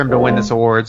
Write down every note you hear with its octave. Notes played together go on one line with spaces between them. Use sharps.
D2 C3 F3
G#3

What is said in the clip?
him to win this award.